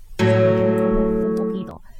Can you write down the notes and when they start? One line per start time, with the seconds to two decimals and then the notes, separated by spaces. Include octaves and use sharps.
0.19 A2 F#3